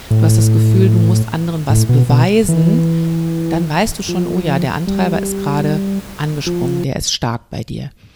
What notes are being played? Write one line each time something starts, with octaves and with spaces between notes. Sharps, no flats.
A2
A2
B2
B2
E3
F3
G3
F3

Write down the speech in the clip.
du hast das Gefühl, du musst anderen was beweisen, dann weißt du schon, oh ja, der Antreiber ist gerade angesprungen, der ist stark bei dir.